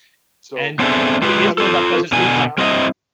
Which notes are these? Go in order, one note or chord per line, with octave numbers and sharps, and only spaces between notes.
B3 C4 D4 G#4 A4 E5
G#3 F4 G4 G#4 B4 G5
F4 A4
B2 D3 G#5
G3 C4 E4 D#5